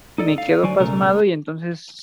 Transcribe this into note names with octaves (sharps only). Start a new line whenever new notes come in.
D#4 A4 D5 D#5
F5
D3 F#3 F#4 C5 D5 G#5
B1 C#3 A3 A#4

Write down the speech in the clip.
me quedo pasmado y entonces